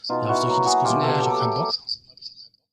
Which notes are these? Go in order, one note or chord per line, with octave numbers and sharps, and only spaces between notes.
B2 D#4 F4
E4 F#4
F#3 A#3
F#4 G#4
B2 F4 G4
G4 A4
F#3 A#3 G4 A4
G4 A4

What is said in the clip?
Ja, auf solche Diskussionen nee. habe ich doch keinen Bock.